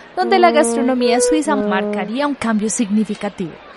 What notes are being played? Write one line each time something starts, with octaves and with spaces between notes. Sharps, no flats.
A#3
B4
G#3